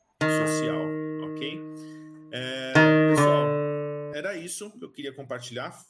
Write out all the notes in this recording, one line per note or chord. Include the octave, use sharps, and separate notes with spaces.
D#3
D#3
D3